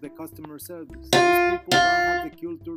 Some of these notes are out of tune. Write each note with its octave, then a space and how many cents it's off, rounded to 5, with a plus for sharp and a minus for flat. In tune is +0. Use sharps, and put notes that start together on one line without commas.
F4 +10
F4 +10